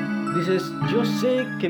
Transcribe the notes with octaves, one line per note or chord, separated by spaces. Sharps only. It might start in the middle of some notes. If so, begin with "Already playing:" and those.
Already playing: D3 G#3 C#4 E4 F#6
E6
D3 G#3 D4
G#6